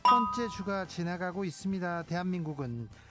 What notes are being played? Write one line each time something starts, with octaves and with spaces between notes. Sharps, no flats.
B5 D#6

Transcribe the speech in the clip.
번째 주가 지나가고 있습니다. 대한민국은